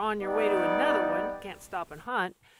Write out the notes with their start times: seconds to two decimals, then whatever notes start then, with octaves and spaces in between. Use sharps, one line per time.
0.20 G3 B3 D#4 D5